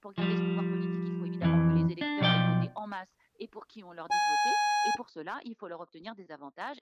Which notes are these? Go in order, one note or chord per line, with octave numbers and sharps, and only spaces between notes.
F3 G3
F2 E3
D4
B1 F3 F#4 D5 G5
G#5